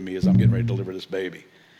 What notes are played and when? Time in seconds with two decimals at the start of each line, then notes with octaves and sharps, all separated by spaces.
0.23 F#3
0.34 A#2
0.44 A#2